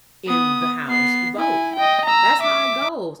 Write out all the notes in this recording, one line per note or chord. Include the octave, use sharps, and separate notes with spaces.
B3 D#6
B3 C7
E4 G#5
D#5 G5
A#5 E6
E5 D6